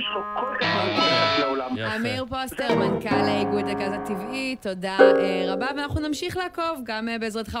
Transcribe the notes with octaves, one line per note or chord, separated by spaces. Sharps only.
G#3
G#2 E4
C#4 E5 B5
D#2 A#2 E3 G3 A#4
G#1 G#2 C#4 G5
C#4 G4 G#4 A#4 C5 D5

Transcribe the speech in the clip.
שלו כל כך נמוך אוקיי. לעולם. יפה. אמיר פוסטר. מנכ"ל איגוד הגז הטבעי, תודה אה, רבה, ואנחנו נמשיך לעקוב, גם אה, בעזרתך